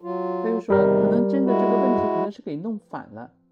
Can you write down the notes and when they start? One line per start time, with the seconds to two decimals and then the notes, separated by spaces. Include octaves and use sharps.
0.01 F#3 F4
0.70 E2 C3 D#3 G3 A#4
1.45 G#3 E4 F#4